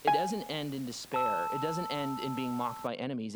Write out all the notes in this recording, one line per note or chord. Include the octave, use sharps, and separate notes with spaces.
G#5
A5 E6